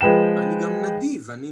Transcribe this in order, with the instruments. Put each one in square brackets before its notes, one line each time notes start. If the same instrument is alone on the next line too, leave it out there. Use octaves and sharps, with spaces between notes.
[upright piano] F3 G#3 B4 G5 E7